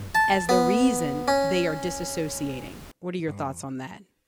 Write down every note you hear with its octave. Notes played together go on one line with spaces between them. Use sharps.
A5
B3
C#4